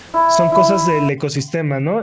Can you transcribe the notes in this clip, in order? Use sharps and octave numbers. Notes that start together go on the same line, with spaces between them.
E4
E4